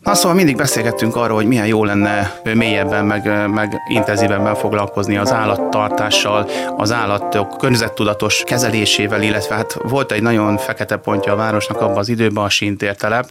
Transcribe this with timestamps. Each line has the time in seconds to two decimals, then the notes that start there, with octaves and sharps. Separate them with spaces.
0.06 F3 D4
0.22 F4
0.39 G4
0.55 C5
0.71 G3 A#4
0.93 C5
1.15 A#4
1.36 F4
2.01 F3
2.58 C3
2.65 D3 F5
2.88 G5
3.09 G5
3.31 A#5
3.53 G5
3.74 A#5
3.96 C3 F5
4.17 A#2 F5
4.39 C3 D5
4.60 A#4
5.03 F4
5.16 A#3
5.26 C3 C4
5.47 A#2
5.58 D3 C4
5.69 F3
5.90 F3 D4
6.12 G3 F4
6.34 F3 G4
6.48 D3
6.55 F3 C4
6.77 D4
6.98 A#4
7.20 F3 C5
7.42 G5
7.64 A#5
7.85 C5
8.07 C5
8.29 A#4
8.40 F4
8.50 F3 D4
8.61 G4
8.72 F4
8.94 F4
9.09 G4
9.15 D3 A#4
9.37 C5
9.59 A#4
9.80 A#4
10.45 C3
11.10 G2 C5
11.32 C5
11.53 C5
11.75 A#2 D5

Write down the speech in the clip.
Na szóval mindig beszélgettünk arról, hogy milyen jó lenne mélyebben, meg, meg intenzívebben foglalkozni az állattartással, az állatok környezettudatos kezelésével, illetve hát volt egy nagyon fekete pontja a városnak abban az időben a sintértelep.